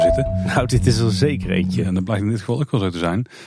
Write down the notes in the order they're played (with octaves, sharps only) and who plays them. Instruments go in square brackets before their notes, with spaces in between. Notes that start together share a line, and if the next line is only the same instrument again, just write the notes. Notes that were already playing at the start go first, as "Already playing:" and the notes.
Already playing: [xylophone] E5
[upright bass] E2
F#2
G#2
F#2
F#2
F#2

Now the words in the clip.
zitten. Nou, dit is er zeker eentje. En dat blijkt in dit geval ook wel zo te zijn.